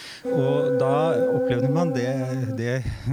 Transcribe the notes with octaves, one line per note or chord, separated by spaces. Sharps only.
C4 B4